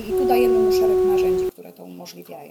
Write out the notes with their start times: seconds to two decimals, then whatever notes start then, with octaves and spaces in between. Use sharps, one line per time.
0.11 F#4